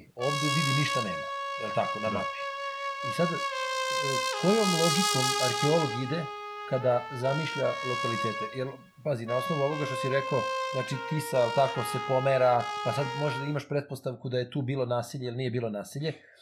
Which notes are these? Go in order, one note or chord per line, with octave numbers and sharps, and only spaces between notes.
C#5
C#5
C5
G#4
G#4
A4
A#4
C#5
C#5
C5
C5
A#4
A#4
G#4
G#4
A#4